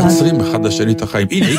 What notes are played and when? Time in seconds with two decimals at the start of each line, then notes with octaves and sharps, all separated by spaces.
0.03 E3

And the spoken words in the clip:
מקצרים אחד לשני את החיים. הנה, היא